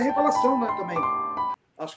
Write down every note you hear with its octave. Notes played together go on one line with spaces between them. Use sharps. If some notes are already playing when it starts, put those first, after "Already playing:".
A5
G5
A5
B5
C6
D6
C6
B5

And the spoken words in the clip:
revelação, né, também acho